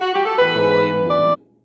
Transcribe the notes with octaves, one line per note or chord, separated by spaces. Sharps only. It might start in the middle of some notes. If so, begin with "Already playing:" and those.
F#4
G4
A4
A2 E3 B3 B4
D5